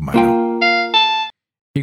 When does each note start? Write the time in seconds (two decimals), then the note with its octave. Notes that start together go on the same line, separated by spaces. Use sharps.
0.14 A#3 F4 G5
0.62 F5
0.94 A5